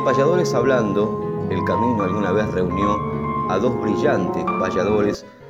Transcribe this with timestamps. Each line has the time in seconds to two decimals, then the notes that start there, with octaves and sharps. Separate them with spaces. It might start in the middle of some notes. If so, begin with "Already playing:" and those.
Already playing: C#3 A3 C6
0.14 G#3
0.35 F3
0.56 D2
0.76 G#3
0.97 G#3
1.18 E3
1.38 G2
1.50 B5
1.58 E3 C6
1.72 A#5
1.79 E3
2.00 A3 D6
2.20 C#3
2.41 D#2
2.62 D#2
2.71 C6
2.82 D3 C#6
3.02 A3
3.24 A#2 C6
3.44 G#3
3.65 A#2
3.85 F3
4.06 F#3
4.27 F#3
4.47 A3 D6
4.67 A#2
4.88 F2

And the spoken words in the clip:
payadores hablando, el camino alguna vez reunió a dos brillantes payadores,